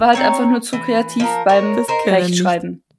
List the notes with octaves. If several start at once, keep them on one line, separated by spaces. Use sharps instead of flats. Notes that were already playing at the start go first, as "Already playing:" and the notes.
C4 C#5 A#5
E3
F3 A#4
A#4 C#5
A#4 C5 D#5